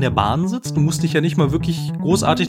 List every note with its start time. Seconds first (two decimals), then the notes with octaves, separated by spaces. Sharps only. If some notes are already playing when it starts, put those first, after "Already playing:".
Already playing: E3
0.09 F#1 E2 D3
0.43 F#3
0.65 D3
0.76 G1 G2 D3 F#3
0.88 E3
0.99 E3
1.10 D3
1.43 C#2 B2 E3
1.60 E3
1.77 D3
1.88 E3
1.99 F#3
2.10 A1 G2 D3 A3
2.28 B3